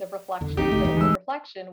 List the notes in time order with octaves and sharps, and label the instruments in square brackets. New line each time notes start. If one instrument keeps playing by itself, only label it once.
[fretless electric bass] E2 D3
[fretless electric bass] A#1 D#2 [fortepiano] D#4 G4
[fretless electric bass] G2 C#3 A3
D#2 C3 E3
[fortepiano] G#3 E6